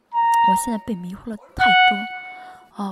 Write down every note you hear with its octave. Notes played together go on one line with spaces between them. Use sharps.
A#5
F#5